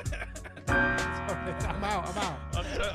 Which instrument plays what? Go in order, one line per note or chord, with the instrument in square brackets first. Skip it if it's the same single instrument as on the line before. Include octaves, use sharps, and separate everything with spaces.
[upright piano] B1 C#4 D6 G6